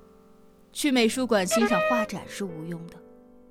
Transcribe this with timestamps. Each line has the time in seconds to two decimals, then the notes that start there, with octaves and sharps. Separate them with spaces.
1.51 E5
1.60 G#4
1.69 D#5